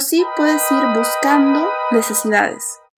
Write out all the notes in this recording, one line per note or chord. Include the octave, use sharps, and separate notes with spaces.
A#4 B4 D#5 G5 B5 D#6